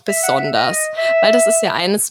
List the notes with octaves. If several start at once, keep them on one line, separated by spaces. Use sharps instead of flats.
E5
F#5
E5
D#5
E5